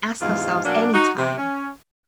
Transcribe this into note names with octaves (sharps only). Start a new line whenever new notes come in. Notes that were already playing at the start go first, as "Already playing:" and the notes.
E2 G#2 C3 G#3 F4 F5
B2 F#3 A#3 C#4 D4
D#4 F#4
C3
C#4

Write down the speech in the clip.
ask mm. ourselves anytime,